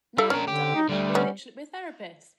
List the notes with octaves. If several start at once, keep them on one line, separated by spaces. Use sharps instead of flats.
G3 A4 E5 F5
C#4 D4 A#4
D3 G4
D#4
D3 G3 A3
B3 C#4